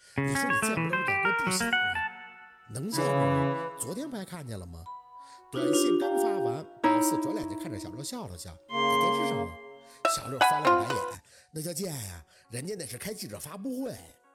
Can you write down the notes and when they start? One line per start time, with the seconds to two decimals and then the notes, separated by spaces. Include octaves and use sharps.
0.18 C#3
0.35 C#4
0.50 C#5
0.62 A3
0.77 E3
0.93 C5
1.08 G4
1.25 A#4
1.47 F#3
1.60 A#3
1.73 F#5
1.95 A5
2.94 C#3 E3
4.86 B5
5.54 D4 D#4 F4 F#4 B4 C#5
5.73 D4 F4 G4
6.01 F4 G4 F5 G5 A#5
6.84 D#4 E4 C#5
8.71 C#3 A#3 C6
10.05 E5
10.41 F#5 G#5 B5
10.65 C4 F4
10.90 B4